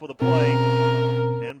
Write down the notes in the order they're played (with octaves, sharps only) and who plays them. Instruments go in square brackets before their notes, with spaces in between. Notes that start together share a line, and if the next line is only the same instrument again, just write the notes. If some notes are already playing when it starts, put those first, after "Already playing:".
[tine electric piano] B2 C4 C#4 [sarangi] A#4